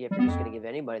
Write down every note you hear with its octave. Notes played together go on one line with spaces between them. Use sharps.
G3
B3
F2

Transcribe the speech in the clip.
if you're just going to give anybody